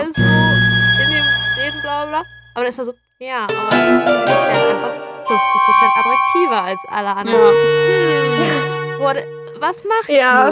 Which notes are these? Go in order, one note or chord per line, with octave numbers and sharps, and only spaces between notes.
A#1 A#2 F#3 G#6
A4
B3 F4 E5 G#5
D5 F5
D#4 G4 B4 C#5
D4 A#4
G5 C6 C#6
D3 F#4 A#4